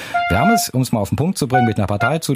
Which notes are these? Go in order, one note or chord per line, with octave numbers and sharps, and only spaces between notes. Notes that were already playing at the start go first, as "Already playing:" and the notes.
F5
F#5
F5